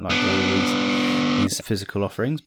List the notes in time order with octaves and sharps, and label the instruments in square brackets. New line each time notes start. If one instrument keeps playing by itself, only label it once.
[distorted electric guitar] B3 D4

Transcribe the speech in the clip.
Like yeah. all of these these physical offerings.